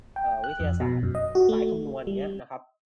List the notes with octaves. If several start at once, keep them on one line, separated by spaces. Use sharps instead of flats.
G5
F#6
F2
B2
F#2
D#5
F#4
A3
G3